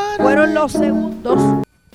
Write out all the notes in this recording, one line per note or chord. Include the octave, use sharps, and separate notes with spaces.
G#3 D#4 G#4
F#3 A3 D#4
C#3 G#3 C#4 F#4 A4